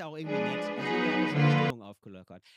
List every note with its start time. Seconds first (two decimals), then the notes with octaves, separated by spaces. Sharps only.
0.25 F3 G#3 D4 G#4 B4
0.78 F#3 B3 D#4 G#4 B4
1.32 D3 F3 A#3 F4 B4